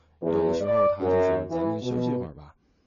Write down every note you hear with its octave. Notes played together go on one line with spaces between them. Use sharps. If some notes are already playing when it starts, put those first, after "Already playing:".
E2
D5
F#2
E3
B2